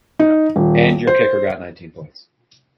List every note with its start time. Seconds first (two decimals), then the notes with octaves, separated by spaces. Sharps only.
0.19 D#4
0.56 D#1
1.07 C5